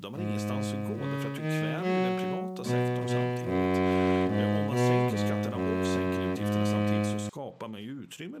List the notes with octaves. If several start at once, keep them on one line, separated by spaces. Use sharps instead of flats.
G#2
C#3
D#3
F#3
B2
B2
F#2
G#2
B2
G#2
F#2
G#2